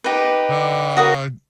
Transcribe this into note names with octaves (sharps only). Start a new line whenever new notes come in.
D#4 G4 B4
F#4 A#4 D#6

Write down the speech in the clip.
uh,